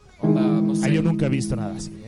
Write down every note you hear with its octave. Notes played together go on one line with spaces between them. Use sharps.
D#3 E3 G#3 E4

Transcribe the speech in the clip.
onda, no sé. Ah, yo nunca he visto nada así. ¿eh?